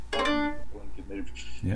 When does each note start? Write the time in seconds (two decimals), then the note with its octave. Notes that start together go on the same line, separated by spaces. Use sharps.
0.13 G#4
0.19 C4
0.25 D4